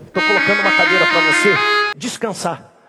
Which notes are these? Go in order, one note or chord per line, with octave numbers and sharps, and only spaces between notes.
D#4
C#4
D#4
F4
D#4
F4
G#4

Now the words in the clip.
Estou colocando uma cadeira para você descansar,